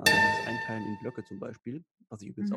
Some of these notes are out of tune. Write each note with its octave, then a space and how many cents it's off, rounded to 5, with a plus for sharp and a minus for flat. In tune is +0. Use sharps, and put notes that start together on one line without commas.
A5 +30